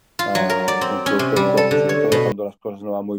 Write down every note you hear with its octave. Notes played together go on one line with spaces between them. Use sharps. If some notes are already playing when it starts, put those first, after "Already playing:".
F4
F#3
A#4
D5
C4
C#4
C3
G3
A4
D3
C#5
B2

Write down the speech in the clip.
uh, y es un club que, bueno, sobre todo cuando las cosas no van muy